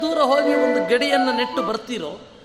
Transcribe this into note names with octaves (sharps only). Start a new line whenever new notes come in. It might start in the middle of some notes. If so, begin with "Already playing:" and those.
Already playing: E5
D4 B4
E5
F#5
A5
B5
E4 D6